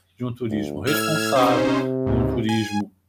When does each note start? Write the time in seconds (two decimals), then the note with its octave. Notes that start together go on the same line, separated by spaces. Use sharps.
0.50 D2
0.87 A2 E6 F6 G#6
1.36 C3 C#4 D#4 C5
2.06 C#2 G#2
2.49 G#5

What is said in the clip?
de um turismo responsável, de um turismo